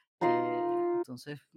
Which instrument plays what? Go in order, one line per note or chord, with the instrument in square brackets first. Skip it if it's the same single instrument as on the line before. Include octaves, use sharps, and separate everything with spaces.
[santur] D#4 F4 D#5 C6